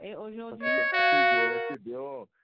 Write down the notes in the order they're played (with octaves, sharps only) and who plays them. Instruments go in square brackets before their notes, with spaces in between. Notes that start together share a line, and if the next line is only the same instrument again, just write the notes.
[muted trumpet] C#5 [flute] D#5
[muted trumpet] F#4 [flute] F5
[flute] A#4